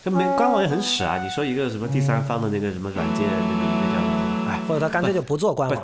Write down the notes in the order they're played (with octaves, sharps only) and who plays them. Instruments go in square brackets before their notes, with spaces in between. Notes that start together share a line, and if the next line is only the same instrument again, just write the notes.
[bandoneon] C#4
B3
F#5
[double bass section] C#3
[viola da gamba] E3 F#3 A3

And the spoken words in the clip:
这没官网也很屎啊！你说一个什么第三方的那个什么软件，那个一个叫做什么？哎，或者他干脆就不做官不，网。